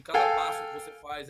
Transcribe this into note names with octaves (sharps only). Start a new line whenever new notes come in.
A4 F5 G5 G#5